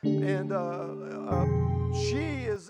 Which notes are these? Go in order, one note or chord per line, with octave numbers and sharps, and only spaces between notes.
D3 A3 D4 G4
F2 B2 D3 G#4 G5 C6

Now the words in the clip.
And uh, uh, she is